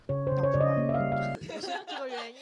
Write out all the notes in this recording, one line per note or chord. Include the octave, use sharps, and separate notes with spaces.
C#3 C#5
C#3 C5
C#5
C#3 D5
D#5
A#3
E5
F5
G3
F5